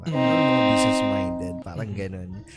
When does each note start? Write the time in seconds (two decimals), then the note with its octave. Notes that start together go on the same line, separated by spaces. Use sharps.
0.14 C4 D#4